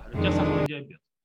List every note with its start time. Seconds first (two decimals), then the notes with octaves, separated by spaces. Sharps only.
0.15 F2 C3 D#3 G#3 D4